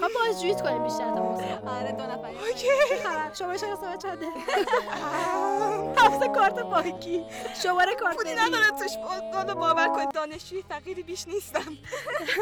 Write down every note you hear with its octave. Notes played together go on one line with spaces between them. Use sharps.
F#3
B2
D#4
A3
F#3
G#2
G#2
A3
D#3
D#2
D#2
G#3
G#3
A2
A2
D#4
F#3
A2
E4
B3
G#3
C#3
E4
C#4
D#3
D#2
C#4
G#3
F#3
A2
A2
A3
B3
E3
G#4
D#4
F#3
B2
C#4
A3
A3
B2
E4
C#4